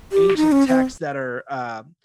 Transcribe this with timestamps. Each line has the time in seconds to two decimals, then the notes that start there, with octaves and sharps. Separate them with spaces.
0.12 G4
0.37 D#4
0.52 C#4
0.68 C4